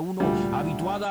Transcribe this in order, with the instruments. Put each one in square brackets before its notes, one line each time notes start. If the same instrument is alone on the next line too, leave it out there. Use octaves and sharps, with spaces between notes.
[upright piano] D2 A#2 [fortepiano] G3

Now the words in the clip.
uno, habituada